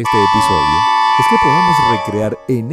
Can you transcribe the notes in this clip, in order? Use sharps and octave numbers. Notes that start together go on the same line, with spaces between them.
A5 B5 C#6 D6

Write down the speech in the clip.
este episodio es que podamos recrear en